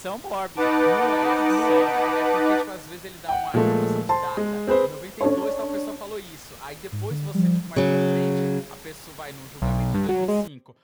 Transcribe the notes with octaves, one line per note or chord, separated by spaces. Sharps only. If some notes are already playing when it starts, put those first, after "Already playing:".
D#4 B4 F#5 A5 D6
F#5 G5
A#2 F3 G#3 A3
C5 A5 C6
G#3
C4 G#4 B4 C5
C#4 D4 A4 C#5
G#2
D3
F3 G3
C#3 F#3
B1
G2
F#3
G#3